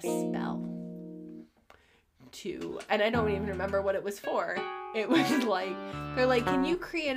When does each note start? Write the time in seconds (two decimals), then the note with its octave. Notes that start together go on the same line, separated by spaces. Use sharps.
0.04 F3 A#3 D#4
3.14 E2
4.24 C#5
4.56 F#4 G#4 G5 G#5
5.15 C#3 G#3 C#4 C#5 F#5
5.29 E4 G4 A#4 C#5
5.61 G3 D4
5.93 D2 D3 E6
6.47 F#3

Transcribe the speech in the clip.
spell to and I don't even remember what it was for. It was like they're like, "Can you create